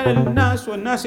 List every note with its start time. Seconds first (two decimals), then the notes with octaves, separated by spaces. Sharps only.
0.06 B2
0.16 C3
0.26 B2
0.37 G2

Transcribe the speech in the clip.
الناس والناس